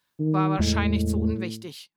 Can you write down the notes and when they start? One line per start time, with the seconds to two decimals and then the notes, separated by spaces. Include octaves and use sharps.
0.20 D#3
0.59 E2 A2 G#3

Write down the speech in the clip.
War wahrscheinlich zu unwichtig.